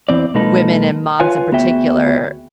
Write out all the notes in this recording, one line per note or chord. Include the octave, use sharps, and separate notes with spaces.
E2 E3 C4 D5
B1 G#3 A#3 D#4 A4 B4
F4 B4 C#5 F5 G#5
D2 B3 F#4 G#4 E5 G5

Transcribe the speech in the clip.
women and moms in particular